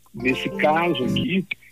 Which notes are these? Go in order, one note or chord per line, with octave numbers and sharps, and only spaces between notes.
C2 F4
A4 C5
G3 A4
C#5 G#5 C6 D6 A6
D2 G2 B2 E3 G3 C#4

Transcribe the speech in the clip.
Nesse caso aqui,